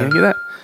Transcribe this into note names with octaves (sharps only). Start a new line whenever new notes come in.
F6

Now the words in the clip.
gila, kita